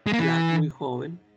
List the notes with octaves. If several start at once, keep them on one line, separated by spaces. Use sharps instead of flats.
G#3
A#3
E3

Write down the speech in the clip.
Clark muy joven,